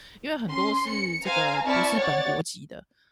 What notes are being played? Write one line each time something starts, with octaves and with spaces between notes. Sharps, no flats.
C#4 C6
C#7
C5 F5 G#5 A#5
C4 E4 D5 A5 C#6 F6
C#5 D5 F#5 A6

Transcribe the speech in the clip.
因为很多是这个不是本国籍的